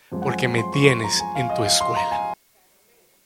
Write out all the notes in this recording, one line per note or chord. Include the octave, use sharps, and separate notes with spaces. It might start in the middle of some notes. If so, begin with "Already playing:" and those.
F#2 F3 G#3 C4
F#5
G#5
C6
C#6
C#6
C6
A#5
G#5
F5
D#5
F5
C6
A#5
G#5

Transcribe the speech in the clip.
porque me tienes en tu escuela.